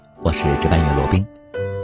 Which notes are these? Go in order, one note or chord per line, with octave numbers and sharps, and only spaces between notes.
A3 B3 D4 F#4 G4